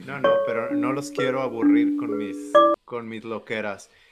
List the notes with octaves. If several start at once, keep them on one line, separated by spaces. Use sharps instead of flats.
A4 C#5 C#6
D4
G#4 B4
D4
G#4 B4
E4 D5 D6